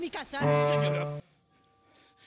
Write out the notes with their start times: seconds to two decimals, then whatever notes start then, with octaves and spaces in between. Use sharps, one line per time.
0.41 D3